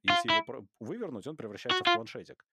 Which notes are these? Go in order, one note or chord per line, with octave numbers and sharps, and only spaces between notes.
F4
E4
F#4
F4